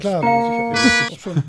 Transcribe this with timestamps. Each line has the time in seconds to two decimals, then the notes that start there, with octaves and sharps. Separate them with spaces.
0.23 A#3 F5 A#5 C#7
0.75 B4 D6 G#6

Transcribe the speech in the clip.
klar, ja, sicher. Sehr lustig.